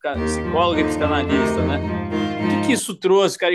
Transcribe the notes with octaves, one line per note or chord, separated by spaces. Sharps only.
D#2 D#3 G4
G2 F3
D#2 D3 F3 D#4
F2 D3 F3 D4
D2 C3 D#3 D#4
F2 D#3
G#2 F3
G#2 D#3 F4
G#2 F3 D#4